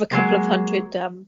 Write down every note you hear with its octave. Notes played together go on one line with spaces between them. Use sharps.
F#3 G#3 A#3